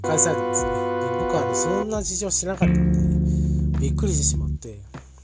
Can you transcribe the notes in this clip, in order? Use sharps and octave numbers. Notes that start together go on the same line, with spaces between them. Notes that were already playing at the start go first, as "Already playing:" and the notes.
B3 F4 F#4 B4
D2 F3